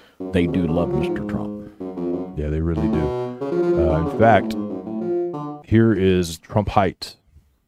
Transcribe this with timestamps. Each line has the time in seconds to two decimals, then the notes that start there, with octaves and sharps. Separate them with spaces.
0.20 F#2
0.36 F2
0.47 B2
0.52 C#3
0.68 D3
0.78 F#3
0.84 F3
0.92 F#3
1.00 F3
1.08 G#2
1.80 F#2
1.97 F2
2.12 F#2
2.76 A2
2.93 B2
3.41 C#3
3.51 F3
3.62 F3
3.73 F3
3.89 D3
4.05 C#3
4.13 B2
4.21 C#3
4.29 B2
4.37 A2
4.53 G#2
4.69 F#2
4.85 A2
5.01 F3
5.33 D3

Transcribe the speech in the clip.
they do love Mr. Trump. Yeah, they really do. Uh, in fact, here is Trump Height